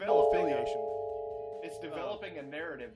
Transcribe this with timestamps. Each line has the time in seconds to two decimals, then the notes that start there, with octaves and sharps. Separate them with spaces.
0.07 G#4 A4 D5 E5 F5 G#5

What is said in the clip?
no developing a- affiliation. It's uh, developing a narrative